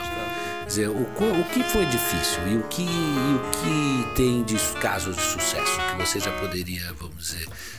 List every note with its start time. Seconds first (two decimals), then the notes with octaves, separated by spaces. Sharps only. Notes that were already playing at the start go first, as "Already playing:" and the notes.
Already playing: F4
0.10 E3
0.37 G#3
0.66 G#3
0.93 A2
1.21 G#3 F#4
1.34 F4
1.48 G#3 E4
1.60 F4
1.76 A2
2.04 G#3
2.32 D3
2.60 D2
2.87 F3 G4
3.15 G#3
3.43 D3
3.64 A4
3.71 A3 G#4
3.99 A#2
4.27 A3
4.55 A#2 D#4
4.75 D4
4.82 A#2
4.96 D4
5.10 A#2
5.18 D#4
5.38 F#3 E4
5.58 G#4
5.65 F#3
5.79 F#4
5.93 D3
6.00 E4
6.21 F#3 D#4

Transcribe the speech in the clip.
A tá. dizer, o, o que foi difícil e o que, e o que tem de casos de sucesso que você já poderia, vamos dizer,